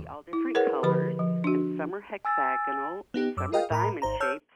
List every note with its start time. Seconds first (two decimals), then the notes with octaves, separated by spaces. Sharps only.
0.33 E4
0.55 G#4 A#4 B4 C#5 F#5
0.83 D3 F3 G4 B4 B5
1.19 F3
1.44 D4 F#4
2.25 G#5 E6 A6
3.14 B3 D#4 G4
3.37 F#2 D6 E6
3.52 F4 G#4 A#4 D#5 F5 G5
3.71 A2 A#4 A#5 B5
4.02 G#1 C5 A#5
4.20 C#5 A5 E6 F6 G6